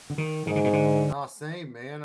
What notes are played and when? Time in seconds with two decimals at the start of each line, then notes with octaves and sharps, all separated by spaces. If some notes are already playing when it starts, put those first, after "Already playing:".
0.10 D3
0.18 D#3
0.47 G#2 D#3
0.56 D3
0.64 B2
0.73 D3